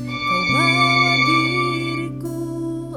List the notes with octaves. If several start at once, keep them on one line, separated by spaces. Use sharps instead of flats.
D6 C#7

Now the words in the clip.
Kau bawa diriku.